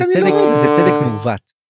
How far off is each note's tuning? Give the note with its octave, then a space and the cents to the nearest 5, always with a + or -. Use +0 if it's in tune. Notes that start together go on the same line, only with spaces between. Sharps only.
D3 +15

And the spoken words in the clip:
אני צדק, לא רואה בזה צדק. זה צדק מעוות.